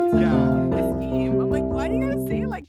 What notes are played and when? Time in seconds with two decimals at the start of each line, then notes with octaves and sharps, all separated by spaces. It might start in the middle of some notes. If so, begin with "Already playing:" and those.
Already playing: F4
0.12 D2
0.32 C3
0.52 F3
0.71 C2
0.92 C2
1.12 C3
1.31 G3
1.50 C2
1.71 C2
1.91 C3
2.11 G3
2.31 D2